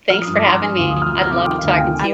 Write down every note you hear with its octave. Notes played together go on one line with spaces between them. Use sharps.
F3 F6
D#6
G2
D6
G2 C6
G2 G#5
D2 F5
D#6
F3
F6
F3 D#6
F6
C3 D6
C6
D#3 G5
F5
D2
F5
G#5
C3 G5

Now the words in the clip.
Thanks for having me. I love talking to you.